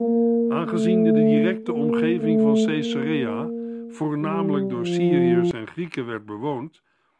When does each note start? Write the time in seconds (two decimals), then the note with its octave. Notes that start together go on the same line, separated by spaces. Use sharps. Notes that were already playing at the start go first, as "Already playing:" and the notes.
Already playing: A#3
0.65 A3
1.67 A#3
2.18 A3
2.68 A#3
4.21 G3
4.72 F3